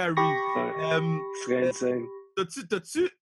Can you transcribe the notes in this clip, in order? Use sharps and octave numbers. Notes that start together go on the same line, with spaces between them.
G4 B5 C#6 A#6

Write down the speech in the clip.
à Reeves. Ouais. Serait insane. T'as-tu,